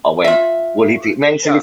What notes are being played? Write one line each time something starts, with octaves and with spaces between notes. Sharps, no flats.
F4 E5